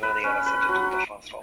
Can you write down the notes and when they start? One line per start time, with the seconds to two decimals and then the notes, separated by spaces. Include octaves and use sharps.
0.03 B4
0.24 C#4
0.46 B4
0.69 F#3